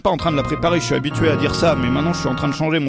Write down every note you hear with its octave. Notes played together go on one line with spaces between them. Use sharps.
B1 A#2 C5 D#5
F4 B5
F#2 A2 D#3 C#4 F6
F1 F2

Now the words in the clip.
pas en train de la préparer. Je suis habitué à dire ça, mais maintenant je suis en train de changer mon